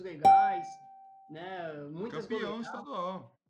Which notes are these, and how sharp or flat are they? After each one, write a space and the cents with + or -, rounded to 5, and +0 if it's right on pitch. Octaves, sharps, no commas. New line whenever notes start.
G5 -15